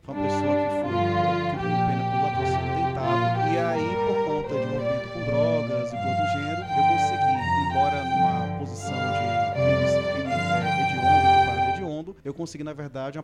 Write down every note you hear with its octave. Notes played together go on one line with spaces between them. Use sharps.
G2 G3 D4
G2 D3 F3 F4
A#2 F3 G4
G4
F2 C3 F3
A#2 F3 F4
G4
G2 G3 A#4
A#2 G3 C5
D5
A#2 F3
G2 F3 F5
G2 D3 F3 G5
F2 C3 F3 A#5
G5
G2 D3 F3
G2 D3 G3 F5
F2 C3 G3 D5
G2 D3 F3 F5
G5
F2 C3 G3 G5